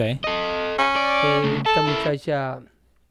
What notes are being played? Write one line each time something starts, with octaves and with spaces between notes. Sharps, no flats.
A4 D#5
C#4
D5
C#3 A3
A4 A5
E4 A#4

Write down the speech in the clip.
eh, esta muchacha